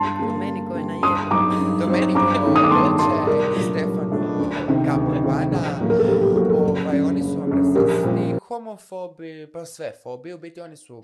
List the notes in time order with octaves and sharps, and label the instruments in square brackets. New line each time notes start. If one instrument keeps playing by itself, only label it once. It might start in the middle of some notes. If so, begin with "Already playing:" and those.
Already playing: [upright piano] G2 [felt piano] A5 C6
[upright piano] D3 G3 A#3
G2
D3 G3 A#3
[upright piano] G2 [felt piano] C6 D#6
[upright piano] F#3 C4 D#4 [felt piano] A#5 D6
[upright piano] G2
F#3 C4 D#4
[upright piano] G2 [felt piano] A#5 D6
[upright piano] D#3 A3 D#4 A4
[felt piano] D#6
D6
[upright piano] G2 [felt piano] A5 C6
[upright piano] D#3 A3 D#4 A4 [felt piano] A5 C6
[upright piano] C2 [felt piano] A#4 D5
[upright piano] A#2 F#3 A3 D4
C2
A#2 F#3 A3 D4
D2
C3 D#3
D2
C3 D#3
A#1
A2 F#3 A#3 F#4
[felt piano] A#4
A4
[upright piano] A#1 [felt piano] G4
[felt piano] G4
[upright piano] A2 F#3 A#3 F#4 [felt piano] A4
[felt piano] A4
[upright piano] F#1
F#2 D3
F#1
F#2 D3
[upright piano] A#1 [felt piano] G4 A#4
[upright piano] A#2 G3 C4